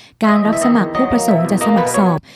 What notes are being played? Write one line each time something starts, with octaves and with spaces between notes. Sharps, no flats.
E5
G#3 D#5
E2
E5
D#3 D#5
E2
F#3 D#5
A#3
B2 E5
E2
A#3 D#5
B2 B4
F#3 C#5